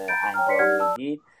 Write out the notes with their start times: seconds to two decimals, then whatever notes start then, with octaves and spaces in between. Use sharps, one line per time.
0.08 A#5 B5 G6 A6 D7
0.34 C#5 G5 G#5 A#5 F6
0.47 C#5 D5 C6 B6 C#7
0.59 D#4 G4 D5 F#5 F6 G#6
0.79 D5 A5 E6